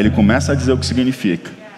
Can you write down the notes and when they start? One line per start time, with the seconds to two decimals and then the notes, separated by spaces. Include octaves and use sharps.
0.04 F2 C#3 F3 B3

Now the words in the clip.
ele começa a dizer o que significa.